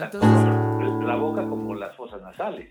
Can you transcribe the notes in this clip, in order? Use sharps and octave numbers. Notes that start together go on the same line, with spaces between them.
A2 D4 F#4 G#4